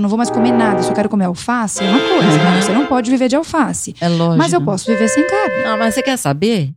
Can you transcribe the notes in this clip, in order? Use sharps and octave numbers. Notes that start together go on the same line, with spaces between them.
B2 D#4 G4 G#4
E4 G#4 A4 C5 F5 G5
C5 D5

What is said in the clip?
não vou mais comer nada, eu só quero comer alface, é uma coisa. Uhum. Não, você não pode viver de alface. É lógico. Mas eu posso viver sem carne. Não, mas você quer saber?